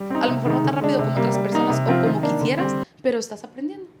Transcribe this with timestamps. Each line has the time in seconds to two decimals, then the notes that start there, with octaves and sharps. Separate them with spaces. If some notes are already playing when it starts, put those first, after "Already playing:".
Already playing: G3
0.10 C4 D#4
0.28 C3
0.46 D#3 G#3 D#4
0.64 D3
0.81 G#3 D4
0.99 C3
1.17 G3 A#3
1.34 G3
1.52 A#3 D#4
1.70 C3
1.88 F3 C4 F4
2.05 D#3
2.23 A#3 D4
2.41 D3
2.58 G3 C4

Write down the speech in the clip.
A lo mejor no tan rápido como otras personas o como quisieras, pero estás aprendiendo.